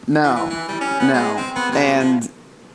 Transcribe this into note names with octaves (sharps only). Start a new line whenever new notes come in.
E3
E3
E3
G3
C#4
B3
G#3
C4
B3
C3
A2
F3